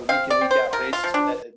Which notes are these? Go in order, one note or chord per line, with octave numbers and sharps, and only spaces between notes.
C4 F5
D5
C4
C5
F3 A#4
F4
F3
D4